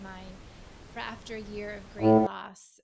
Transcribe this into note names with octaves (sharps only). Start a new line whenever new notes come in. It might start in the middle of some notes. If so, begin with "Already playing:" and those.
A2